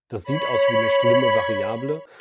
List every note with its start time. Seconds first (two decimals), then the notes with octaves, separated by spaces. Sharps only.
0.23 C#5 B5